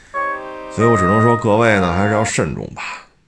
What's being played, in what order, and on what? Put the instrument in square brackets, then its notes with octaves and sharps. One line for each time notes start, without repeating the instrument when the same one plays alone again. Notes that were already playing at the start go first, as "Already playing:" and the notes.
[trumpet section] G3 C4 D#4 G4 C5 [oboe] C#5
[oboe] D#5
[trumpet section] C#4 F4 A#4 F5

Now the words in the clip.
所以我只能说各位呢还是要慎重吧，